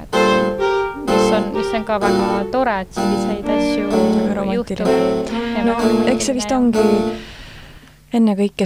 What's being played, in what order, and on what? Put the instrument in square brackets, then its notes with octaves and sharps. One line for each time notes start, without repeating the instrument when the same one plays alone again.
[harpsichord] A#2 G3 D4 [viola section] A4 C5
[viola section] G4 A#4
[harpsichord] A#2 G3 D4 [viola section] A4 C5
[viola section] G4 A#4
[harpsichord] A#2 G3 D4 [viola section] F#4 A4
[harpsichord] A#2 G3 D4
[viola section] A#3 D4
[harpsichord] A2 F#3 A3
[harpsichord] A2 F#3 A3 [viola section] C4
[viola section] A#3
[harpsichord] A#2 A3 D4
A#2 A3 D4